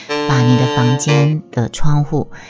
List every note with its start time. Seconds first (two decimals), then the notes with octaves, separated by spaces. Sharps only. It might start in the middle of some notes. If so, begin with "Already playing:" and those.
0.10 D3
1.08 A#2